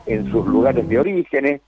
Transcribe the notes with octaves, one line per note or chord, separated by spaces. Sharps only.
C2
A1
C4
F#1
E3
G#2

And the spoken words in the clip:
en sus lugares de orígenes,